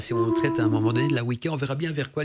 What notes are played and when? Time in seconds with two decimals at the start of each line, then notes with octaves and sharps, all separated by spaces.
0.10 F4
0.27 E4
0.60 D#4
0.70 D4
0.82 E4
0.92 E4